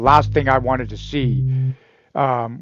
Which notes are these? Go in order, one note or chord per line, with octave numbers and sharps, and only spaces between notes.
G#1
C3